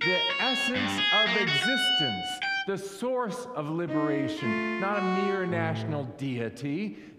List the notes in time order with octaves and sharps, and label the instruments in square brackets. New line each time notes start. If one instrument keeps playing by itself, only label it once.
[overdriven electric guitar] A#4
C#5
G2
G#4
A#3
F#4
F#5
G5
[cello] D#4
A3 F4
F#4
A2